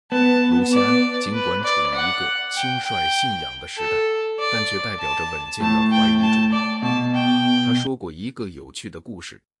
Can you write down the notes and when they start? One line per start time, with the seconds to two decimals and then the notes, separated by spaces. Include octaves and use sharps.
0.12 B3 A5
0.72 D5
1.33 B4
1.64 D5
1.95 F#5
2.56 G5
2.85 G5
3.77 A4
4.39 D5
5.00 A5
5.61 A2 A5
5.92 G5
6.22 A5
6.52 D5
6.83 B2 A5
7.14 G5